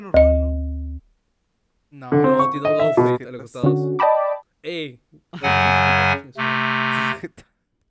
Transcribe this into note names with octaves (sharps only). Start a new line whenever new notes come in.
D2 D#5
D3
C4
C#6
D#5
E5
B2
D3 C#4 F#4
D5 D#5 G5 A5 B5 D6
F#2 C#3 F#3 F#5 G#5
C3 A3